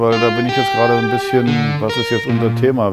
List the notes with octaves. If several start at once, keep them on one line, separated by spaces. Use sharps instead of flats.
F4
G4
D3
A#4
A#2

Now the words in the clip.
Weil da bin ich jetzt gerade ein bisschen, was ist jetzt unser Thema?